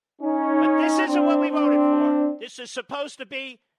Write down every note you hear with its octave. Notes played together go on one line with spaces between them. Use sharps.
C#4 D#4
C4 D4
C4 D4